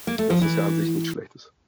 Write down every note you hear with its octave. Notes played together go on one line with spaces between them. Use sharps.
A#3
A3
F3
E3